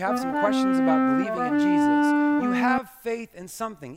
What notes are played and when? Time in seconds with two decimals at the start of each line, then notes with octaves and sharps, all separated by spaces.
0.07 B3
0.20 C4
0.32 D4
0.46 C4
1.24 A3
1.36 B3
1.49 D4
2.40 B3